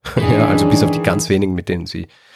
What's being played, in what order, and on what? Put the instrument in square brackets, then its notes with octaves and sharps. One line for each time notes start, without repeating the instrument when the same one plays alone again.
[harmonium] D#3 G#4 [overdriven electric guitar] E3 [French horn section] G#3 C#4 D4